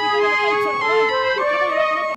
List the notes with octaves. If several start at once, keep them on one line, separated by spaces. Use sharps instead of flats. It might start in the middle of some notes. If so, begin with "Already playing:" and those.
Already playing: G#4 B5
C6
C#6
A4 C6
C5 B5
D5 C#6
D#5